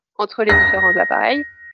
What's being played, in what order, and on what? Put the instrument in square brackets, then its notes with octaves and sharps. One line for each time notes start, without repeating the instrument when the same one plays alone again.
[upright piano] A#6